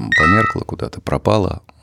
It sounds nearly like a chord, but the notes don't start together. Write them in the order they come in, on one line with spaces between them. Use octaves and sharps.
A#6 B6 D#6 E6